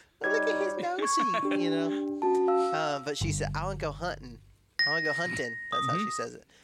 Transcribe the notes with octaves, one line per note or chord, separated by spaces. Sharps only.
G3 D#4 C#5 G#6
C#6 G#6
D4 G4
C#4 F#4 A5
F5 E6
G1
A#6
A#6
D#6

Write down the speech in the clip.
oh, "Look at his nosy," you know. Um, but she said, "I want to go hunting. I want to go hunting." That's Mm-hmm. how she says it.